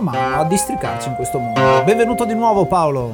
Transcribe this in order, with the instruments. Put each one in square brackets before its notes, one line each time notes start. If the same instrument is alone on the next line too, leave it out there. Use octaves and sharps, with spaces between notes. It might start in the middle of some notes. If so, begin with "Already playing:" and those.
[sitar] C3 [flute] G5
[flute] G5
G#5
G5
[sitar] A#2 [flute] F5
[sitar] C3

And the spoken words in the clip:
mano a districarci in questo mondo. Benvenuto di nuovo Paolo.